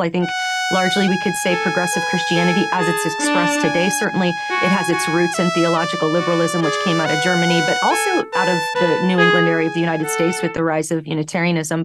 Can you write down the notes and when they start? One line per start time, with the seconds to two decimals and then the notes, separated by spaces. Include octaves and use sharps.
0.23 F#5
1.08 G#5
1.50 A4
1.93 B4
2.36 A4
2.78 G#4 A5
3.21 D4
3.63 G#5
4.06 G#5
4.50 F#4
4.91 F#4 G#5
5.34 E5
5.77 D5
6.19 F#4
6.62 G#4 D5
7.05 B4 F#5
7.48 B4
7.91 A4 G#5
8.33 B4 A5
8.75 B4 A5
9.18 G#4 G#5
10.04 A4 F#5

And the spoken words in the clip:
I think largely we could say progressive Christianity as it's expressed today. Certainly, it has its roots in theological liberalism, which came out of Germany, but also out of the New England area of the United States with the rise of Unitarianism.